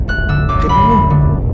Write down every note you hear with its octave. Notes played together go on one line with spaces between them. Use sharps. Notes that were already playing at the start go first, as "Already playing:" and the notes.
A3 F#6
D3 E6
F#2 D6
F#2 B5
A3
D3